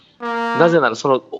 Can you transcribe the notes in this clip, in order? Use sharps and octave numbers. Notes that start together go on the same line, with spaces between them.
A#3